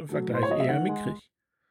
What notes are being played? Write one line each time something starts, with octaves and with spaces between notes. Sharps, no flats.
F#3 A3
A2 C5
C#5
F#3 A3 D#5
E5
D#3 F#5
G#3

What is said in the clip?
im Vergleich eher mickrig.